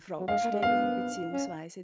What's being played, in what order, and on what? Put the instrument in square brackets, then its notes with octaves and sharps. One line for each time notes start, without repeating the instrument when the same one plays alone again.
[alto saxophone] F#3
[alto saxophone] G#3 [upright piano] F5
[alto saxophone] A#3
G#3
[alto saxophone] B3 [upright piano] F5
[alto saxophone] C#4